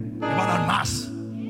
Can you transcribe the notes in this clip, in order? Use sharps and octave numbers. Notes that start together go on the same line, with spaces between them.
D4 D#4 G#4 A#4